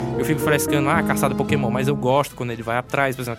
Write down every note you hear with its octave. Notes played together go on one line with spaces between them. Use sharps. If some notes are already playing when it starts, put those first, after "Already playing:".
Already playing: C2 A#2
A#4
F#2 D#3 A#4
D#4
D#2 D#3 G#3
C#2 C#3 G#3